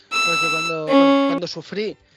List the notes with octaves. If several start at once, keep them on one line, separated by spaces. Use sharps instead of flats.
E6
C#4